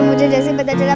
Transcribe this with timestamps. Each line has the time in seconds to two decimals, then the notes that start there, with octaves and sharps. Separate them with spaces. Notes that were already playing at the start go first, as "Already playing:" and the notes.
Already playing: C#3 G#3 B3 D#4 G#4
0.71 F3 A#3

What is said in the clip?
मुझे जैसे पता चला